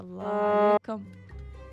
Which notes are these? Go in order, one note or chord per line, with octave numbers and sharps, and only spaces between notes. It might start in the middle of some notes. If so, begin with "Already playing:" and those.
G#3